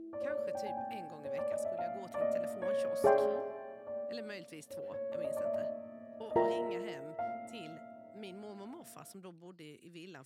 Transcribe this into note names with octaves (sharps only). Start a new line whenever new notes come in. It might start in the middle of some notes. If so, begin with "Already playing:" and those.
Already playing: E4
D5
C#5
D5
G5
G#5
G5
C#5
D5
D#5
E5
F5
D5
D#5
C#5
G#4 C#5 D5 E5 G5 C6
D5
C#5
C#5
D5
D#5
D5
E5
D#5
D#5
F4 A#4 D5 E5 G5 A#5
F5